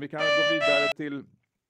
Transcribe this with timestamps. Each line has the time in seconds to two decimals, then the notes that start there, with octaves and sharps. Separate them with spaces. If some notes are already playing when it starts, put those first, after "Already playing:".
0.20 D5
0.62 E5